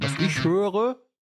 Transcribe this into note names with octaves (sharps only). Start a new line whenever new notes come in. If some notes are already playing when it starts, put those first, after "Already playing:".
C#3
D#3
C3